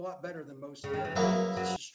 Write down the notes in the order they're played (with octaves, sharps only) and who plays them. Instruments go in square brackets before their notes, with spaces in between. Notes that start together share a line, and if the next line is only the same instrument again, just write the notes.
[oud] C#3
D#3
E3
[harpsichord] F#2 C#3 E3 A#3 E4 [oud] F#3
[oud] F#3